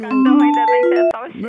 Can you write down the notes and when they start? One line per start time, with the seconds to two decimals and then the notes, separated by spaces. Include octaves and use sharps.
0.11 C4
0.26 D4
0.40 A5
0.54 A5
0.68 B4
0.83 F4
0.96 E5